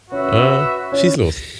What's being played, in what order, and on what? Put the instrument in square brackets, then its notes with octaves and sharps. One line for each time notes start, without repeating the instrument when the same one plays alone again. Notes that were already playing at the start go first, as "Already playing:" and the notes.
[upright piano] C#4 [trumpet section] F#4 B4 E5
[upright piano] C#4